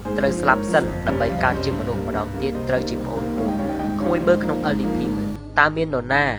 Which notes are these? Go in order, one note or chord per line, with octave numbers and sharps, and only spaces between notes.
G#2 G#4 C5
F3 C4
G#2 A#4 C#5
F3 C4
F2
C3 G3 C#4
F2 F5
D#5
C#5
C3 G3 C#4 C5 D#5
G2
G3 A#3
G2
G3 A#3
C3 C5 D#5
D#3 G3 A#3
C3
D#3 G3 A#3
G#2 C#5 F5
D#5 G5
D#3 G3 C#4 C#5 F5
D#5 G5
G#2 D#5 G5
D#3 G3 C#4 C#5 F5
G#2 C5 D#5
F3 A#3 D#4
G#2
F3 A#3 D#4
G#2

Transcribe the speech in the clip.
ត្រូវស្លាប់សិនដើម្បីកើតជាមនុស្សម្ដងទៀតត្រូវជាប្អូនពូ ក្មួយមើលក្នុង LDP មើលតើមាននរណា